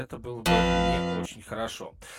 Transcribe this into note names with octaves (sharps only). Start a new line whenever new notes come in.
A1 F2 B4 F5